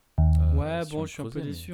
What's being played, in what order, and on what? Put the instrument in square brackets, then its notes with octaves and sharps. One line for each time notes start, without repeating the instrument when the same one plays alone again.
[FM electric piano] D#2